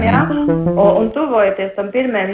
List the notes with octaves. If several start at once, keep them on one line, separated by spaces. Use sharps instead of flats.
E3
D4
E3
F3
F3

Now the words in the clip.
Mm -hmm. ja, Un tuvojoties tam 1.